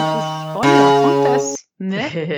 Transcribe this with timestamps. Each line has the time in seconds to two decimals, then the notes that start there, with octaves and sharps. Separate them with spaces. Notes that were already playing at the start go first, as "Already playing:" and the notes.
Already playing: D#3
0.63 C#3